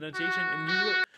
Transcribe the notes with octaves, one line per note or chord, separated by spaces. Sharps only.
F#4
F#4